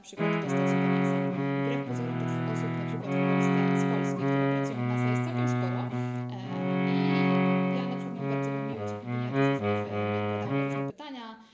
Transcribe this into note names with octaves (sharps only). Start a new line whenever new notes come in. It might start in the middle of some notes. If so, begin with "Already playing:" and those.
E3 G#3
C#3 F#3
C#3
B2 E3
C#3 F#3
C#3
B2
B2
B2
C#3 F#3
C#3
G#2
B2
C#3
G#2
G#2
C#3